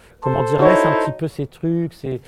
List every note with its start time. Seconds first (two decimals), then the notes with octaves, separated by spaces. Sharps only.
0.24 A4 C5
0.60 D#4 E4 F#4 C#5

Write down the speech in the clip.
comment dire, laisse un petit peu ces trucs.